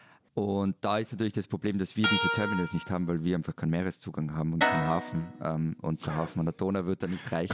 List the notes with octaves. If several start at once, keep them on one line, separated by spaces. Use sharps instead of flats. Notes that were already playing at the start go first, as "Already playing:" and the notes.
A#4
B3 D#4 F#4 E5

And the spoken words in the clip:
Und da ist natürlich das Problem, dass wir diese Terminals nicht haben, weil wir einfach keinen Meereszugang haben und keinen Hafen. Ähm, und der Hafen an der Donau wird da nicht reichen.